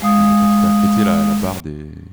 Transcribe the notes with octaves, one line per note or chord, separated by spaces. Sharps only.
G#3 F5 D#6